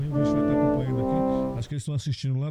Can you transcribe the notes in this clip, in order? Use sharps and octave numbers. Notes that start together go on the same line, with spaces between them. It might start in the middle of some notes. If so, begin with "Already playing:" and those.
A1 A2 E3 A3 D4
C2 C3 G3 C4